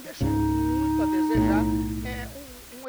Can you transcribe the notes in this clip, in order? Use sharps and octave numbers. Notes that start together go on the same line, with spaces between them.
C#2 G#2 C#3 D#4
B1 A2